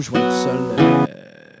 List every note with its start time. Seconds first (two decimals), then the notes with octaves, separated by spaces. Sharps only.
0.15 F#3 B3 F#4
0.78 C#3 E3 B3